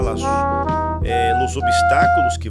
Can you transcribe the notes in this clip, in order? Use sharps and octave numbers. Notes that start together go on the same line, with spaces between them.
C#4
D#4
F#5
F5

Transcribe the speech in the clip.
las, eh, os obstáculos que